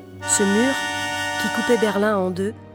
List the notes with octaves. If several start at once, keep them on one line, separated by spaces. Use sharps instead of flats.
D4 F#5 A#5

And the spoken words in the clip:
Ce mur, qui coupait Berlin en deux,